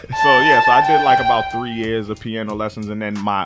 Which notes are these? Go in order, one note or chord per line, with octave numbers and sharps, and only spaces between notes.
A5
G5